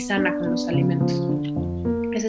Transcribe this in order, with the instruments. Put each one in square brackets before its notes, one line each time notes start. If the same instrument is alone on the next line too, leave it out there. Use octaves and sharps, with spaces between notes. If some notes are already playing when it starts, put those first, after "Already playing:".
Already playing: [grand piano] B3
D4
B3
C#3
F3
D3
F2
A#3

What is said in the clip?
sana con los alimentos. Ese